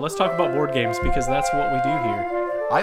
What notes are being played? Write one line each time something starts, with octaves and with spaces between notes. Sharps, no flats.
G4
D5
C5 E5
F4
C5 E5
C5
F4 F5
C5
C5 F5
C5 G5
C5 F5
C5
C5
E4
F4
F4
F4 D5
C5 D5
A4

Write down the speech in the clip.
let's talk about board games because that's what we do here. I